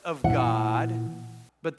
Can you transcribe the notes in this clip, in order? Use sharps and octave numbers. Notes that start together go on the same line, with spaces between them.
A#2 E3 F#5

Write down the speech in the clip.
of God, but